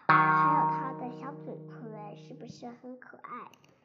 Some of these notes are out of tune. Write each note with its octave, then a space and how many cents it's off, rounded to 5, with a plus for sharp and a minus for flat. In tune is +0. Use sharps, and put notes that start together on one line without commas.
D#3 +0 F#3 +0